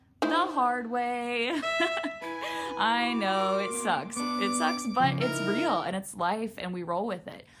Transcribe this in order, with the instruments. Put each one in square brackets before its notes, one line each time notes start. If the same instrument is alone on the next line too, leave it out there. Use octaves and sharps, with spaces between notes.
[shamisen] D#4 E4 C5
[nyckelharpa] E5
[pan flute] E4 [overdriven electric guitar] B4 [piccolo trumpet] G#5 [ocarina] B5
[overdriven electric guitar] F#4 [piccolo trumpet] D6
[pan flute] A#4 [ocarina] C6
[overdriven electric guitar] B2 A#3
[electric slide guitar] B3 D4 [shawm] D6
[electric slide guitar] C#3 F3
[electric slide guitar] D#4 E4 [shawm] A#4